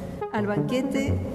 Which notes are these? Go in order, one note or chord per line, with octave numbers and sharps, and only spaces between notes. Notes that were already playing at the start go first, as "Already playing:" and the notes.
G#4
A#2
D3
C5
C#4
A3
F#2